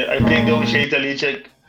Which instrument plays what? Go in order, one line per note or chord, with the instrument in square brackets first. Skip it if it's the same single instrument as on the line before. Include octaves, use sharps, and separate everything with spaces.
[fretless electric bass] A#2 G#3